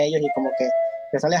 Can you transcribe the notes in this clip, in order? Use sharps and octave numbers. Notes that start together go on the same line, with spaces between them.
F5
D#5
C#5
E5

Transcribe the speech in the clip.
ellos y como que prestarles